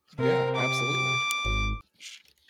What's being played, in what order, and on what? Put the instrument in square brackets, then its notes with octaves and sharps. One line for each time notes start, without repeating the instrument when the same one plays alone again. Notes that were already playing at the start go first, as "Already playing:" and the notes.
[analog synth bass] C3 [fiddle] C4 A#4
[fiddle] D6
[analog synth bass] G#1